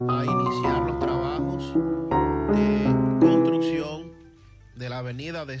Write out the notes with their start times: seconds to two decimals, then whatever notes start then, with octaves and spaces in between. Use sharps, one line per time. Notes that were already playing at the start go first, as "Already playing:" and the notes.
Already playing: B2
0.09 D#6
0.28 F#3 D6
0.46 C6
0.64 C#2 B5
1.01 C#2
1.38 C#3
1.75 E3
2.11 D2 A#5
2.49 G#3
2.85 C3
3.22 E3